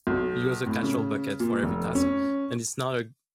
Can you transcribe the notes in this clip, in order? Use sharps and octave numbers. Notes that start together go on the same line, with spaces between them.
B1
A2
C#3
A#2
F1
C#4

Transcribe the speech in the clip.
You use a catch-all bucket for every task, and it's not a.